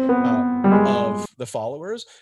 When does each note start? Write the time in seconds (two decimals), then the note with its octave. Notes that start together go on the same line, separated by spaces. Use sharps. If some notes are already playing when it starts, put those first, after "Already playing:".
Already playing: C4
0.09 B3
0.64 G3
0.72 G#3